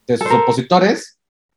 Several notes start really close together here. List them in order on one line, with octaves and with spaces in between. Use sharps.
A4 C5 A#4